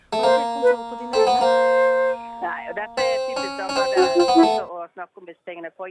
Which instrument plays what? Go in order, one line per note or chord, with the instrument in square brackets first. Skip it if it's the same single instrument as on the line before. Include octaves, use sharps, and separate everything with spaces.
[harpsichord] A3
[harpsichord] A#3 [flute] C5
[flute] B4
[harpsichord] C4 [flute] A4
[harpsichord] B3
[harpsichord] A#3 [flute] C5
[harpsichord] C4
C#4
C#4
[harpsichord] C4 [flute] C5
[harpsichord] C#4 [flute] F#4
[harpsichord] C4
[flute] F4
[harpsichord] C4
B3
[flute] E4
[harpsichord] A3